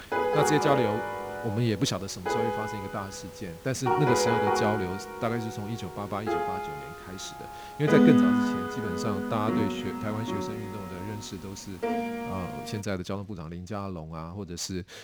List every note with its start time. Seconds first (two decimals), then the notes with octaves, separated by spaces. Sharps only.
0.12 G#4 B4
0.33 G#4
0.38 F#4 A#4
0.60 D5
0.65 G#4 B4
2.26 G#4 B4
3.86 F#4 A#4
4.06 G#4 B4
4.26 G#4 B4
4.47 F#4 A#4
6.26 F4 G#4
7.87 G#3 B3
9.48 F#3 A#3
10.28 F#3
11.83 A#3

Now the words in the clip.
那这些交流。我们也不晓得什么时候会发生一个大事件，但是那个时候的交流大概是从一九八八、一九八九年开始的。因为在更早之前，基本上大家对学台湾学生运动的认识都是，呃，现在的交通部长林佳龙啊，或者是